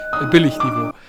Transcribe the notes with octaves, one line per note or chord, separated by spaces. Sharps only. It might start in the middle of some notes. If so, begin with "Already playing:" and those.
Already playing: D#5 F#6
D#4 D#6
D#5
D4 D6